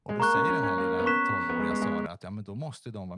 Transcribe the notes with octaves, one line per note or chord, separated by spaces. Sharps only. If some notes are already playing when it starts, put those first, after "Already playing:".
G#3
A#3 A#5 C#6 F#6
C#4
C#4
C#4
A#3
B3
C#4 C#6 F#6 B6 E7
B3
G#3
G#3
G#3